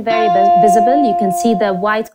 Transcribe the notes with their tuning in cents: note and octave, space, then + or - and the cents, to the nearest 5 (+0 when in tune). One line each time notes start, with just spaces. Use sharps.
F4 +0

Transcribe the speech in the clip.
very visible. You can see the white